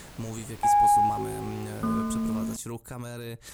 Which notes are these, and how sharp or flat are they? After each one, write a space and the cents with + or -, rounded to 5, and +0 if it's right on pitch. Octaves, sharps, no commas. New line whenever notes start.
G#5 -15
F#4 +30
A3 +30